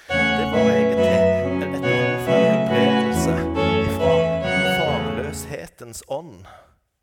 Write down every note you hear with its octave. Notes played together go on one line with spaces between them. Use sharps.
E2 C#3 A3 C#4 C#5 F#5
A2 F#3 A3 C#4 B4 E5
F#2 F#3 B3 B4 E5
C#3 F#3 C#4
B2 B3 C#5 F#5
C#3 F#3 A3 C#4 B4 E5
A2 A3 C#4 F#4 B4
E2 E3 C#4
F#2 E3 A3 C#4 A4 C#5
E2 E3 C#4 B4 E5
C#3 F#3 B3 C#5 F#5
E2 C#3 A3 C#4